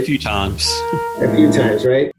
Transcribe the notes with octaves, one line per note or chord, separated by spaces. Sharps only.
D#2
A#4
A2 F3 G#3 A#3 D#4 E4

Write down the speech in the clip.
a few times. a few times, right?